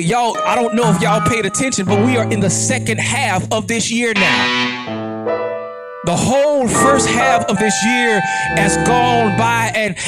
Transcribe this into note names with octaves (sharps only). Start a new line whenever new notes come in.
D#5
E3
G#3
A2 G4
B2
A2
B4 D5 E5
F#1 C2 E3 A3 D6 A#6
C5 D5 F5 E6
G5 A5
D2 E3
A#1